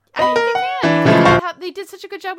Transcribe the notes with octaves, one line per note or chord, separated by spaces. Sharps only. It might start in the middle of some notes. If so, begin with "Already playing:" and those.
D#5 B5
A#4
F#5
E3 D4
C#3 E3 F3 G#3 A3
D1 A#1 F4 C5 F5 C#6